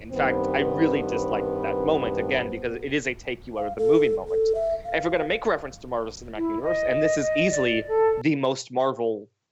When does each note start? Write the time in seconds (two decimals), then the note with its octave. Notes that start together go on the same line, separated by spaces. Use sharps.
0.13 G2 D#3 B3 C4 B4
3.56 F5
3.78 A4
4.27 A4
4.55 E5
4.85 F5
6.36 E4
6.63 D#5
7.20 D#5
7.51 D5
7.88 A4